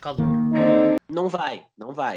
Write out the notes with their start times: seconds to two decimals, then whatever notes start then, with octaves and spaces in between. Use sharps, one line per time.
0.18 D#3 A#3
0.52 D3 C4 D#4